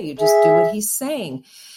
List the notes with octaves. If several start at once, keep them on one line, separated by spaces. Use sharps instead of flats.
G#4 E5